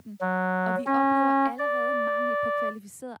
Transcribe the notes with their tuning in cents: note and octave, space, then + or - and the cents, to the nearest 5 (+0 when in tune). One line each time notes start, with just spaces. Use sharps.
F#3 -5
C#4 -25
D5 -10